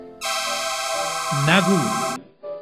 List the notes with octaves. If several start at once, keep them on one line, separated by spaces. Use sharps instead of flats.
E5 G5 C6 C#6 D#6 E6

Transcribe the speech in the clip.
نگو.